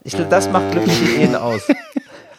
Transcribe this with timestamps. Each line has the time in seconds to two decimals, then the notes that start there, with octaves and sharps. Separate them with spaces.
0.13 G2
0.34 G2
0.53 G2
0.74 A2
0.87 A2
0.96 A#2
1.15 B2